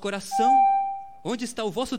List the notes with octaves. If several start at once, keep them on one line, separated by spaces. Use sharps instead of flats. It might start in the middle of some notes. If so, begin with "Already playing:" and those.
G5